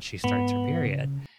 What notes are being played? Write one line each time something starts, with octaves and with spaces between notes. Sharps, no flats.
G#2 B3
C#3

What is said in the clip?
she starts her period.